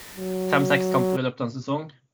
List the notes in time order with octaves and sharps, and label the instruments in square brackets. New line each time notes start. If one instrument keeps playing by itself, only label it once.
[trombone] F#3